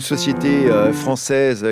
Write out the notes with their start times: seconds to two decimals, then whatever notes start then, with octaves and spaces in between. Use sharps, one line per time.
0.12 F3
0.30 E2
0.48 F3
0.66 D3
0.85 D3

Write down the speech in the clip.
société française